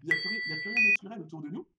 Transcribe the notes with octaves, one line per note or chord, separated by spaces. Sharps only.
B6
D#7